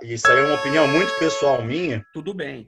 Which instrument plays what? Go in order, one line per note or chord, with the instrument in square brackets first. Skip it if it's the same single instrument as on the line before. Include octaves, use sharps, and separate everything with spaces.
[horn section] A4 C#5 [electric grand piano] E6 G#6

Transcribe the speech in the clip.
Isso aí é uma opinião muito pessoal minha. Tudo bem.